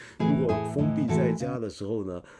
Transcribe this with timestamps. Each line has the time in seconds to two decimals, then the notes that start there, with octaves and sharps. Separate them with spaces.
0.19 A2 E3 A3 E4 G#4
0.49 A2 E3 A3 E4 G#4
0.78 A2 E3 G#3
1.08 A2 E3 G#3 F#4 A4
1.40 C#3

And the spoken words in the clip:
如果封闭在家的时候呢，